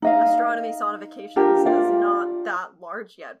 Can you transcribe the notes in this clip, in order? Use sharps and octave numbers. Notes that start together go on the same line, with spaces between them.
D#4 D#5 F5
D4 F4 G4 A#4
F4 D5 F5